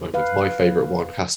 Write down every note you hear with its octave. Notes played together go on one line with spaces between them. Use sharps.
B4 F5